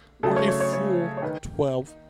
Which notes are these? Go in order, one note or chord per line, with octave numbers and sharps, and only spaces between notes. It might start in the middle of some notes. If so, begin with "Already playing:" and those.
C#3 F#3 A3 A4
C#5
C#5
C#5
C#5
C#5
D#3 B4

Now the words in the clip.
were a full 12